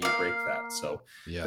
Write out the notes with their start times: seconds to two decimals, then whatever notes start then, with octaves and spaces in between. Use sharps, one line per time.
0.02 A#3 F5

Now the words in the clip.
you break that? So yeah.